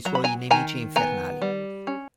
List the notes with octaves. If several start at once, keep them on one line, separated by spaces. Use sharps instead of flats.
F#3 A#5
B5
G#5 A#5
D#3 G#5 A#5
B3 G#5 A#5
G3
C#4